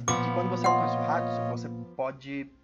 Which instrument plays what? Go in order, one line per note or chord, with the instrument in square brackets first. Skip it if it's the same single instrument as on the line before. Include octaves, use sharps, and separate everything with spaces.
[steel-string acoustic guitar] A#2 [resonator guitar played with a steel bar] F3 B3 [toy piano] D6
[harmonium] F4 C#5 D#5 [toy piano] F#5 C6